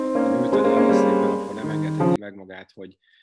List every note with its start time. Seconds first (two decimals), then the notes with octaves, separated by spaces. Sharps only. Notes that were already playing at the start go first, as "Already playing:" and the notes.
Already playing: C4 D#4
0.15 A#3 C#4
0.52 G#3 C4
0.64 A#3 C#4
0.77 A#3 C#4
0.89 G3 A#3
1.63 D#3
2.00 C#3 F3